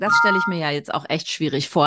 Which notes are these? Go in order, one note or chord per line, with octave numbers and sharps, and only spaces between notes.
A#5 D#6 F6 C7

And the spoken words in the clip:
Das stelle ich mir ja jetzt auch echt schwierig vor.